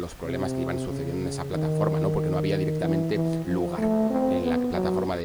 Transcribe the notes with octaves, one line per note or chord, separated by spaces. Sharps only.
C3
C#3
C#3
D#3
E3
E3
F3
A3
C4
B3
F#3